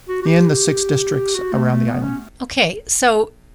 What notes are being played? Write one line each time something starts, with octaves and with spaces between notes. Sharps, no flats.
F#4
F#4
G4
F#4
A3
A3
B3
C#4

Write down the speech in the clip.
in the six districts around the island. Okay, so